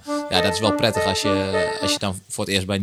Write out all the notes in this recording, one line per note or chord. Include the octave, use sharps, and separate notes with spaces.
D4
A4 D#5 A5
D4
A4 D#5 A5
D4
A4 D#5 A5
D4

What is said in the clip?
ja, dat is wel prettig als je, als je dan voor het eerst bij een